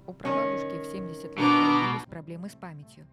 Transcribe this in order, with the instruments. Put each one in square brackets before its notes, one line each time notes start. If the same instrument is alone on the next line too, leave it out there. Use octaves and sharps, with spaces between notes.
[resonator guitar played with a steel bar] D#3 C#4
[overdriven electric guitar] B2 [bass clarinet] D4 [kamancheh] A#5 D6